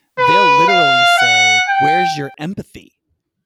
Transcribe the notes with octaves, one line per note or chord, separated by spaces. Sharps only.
B4
F5
F#5
G5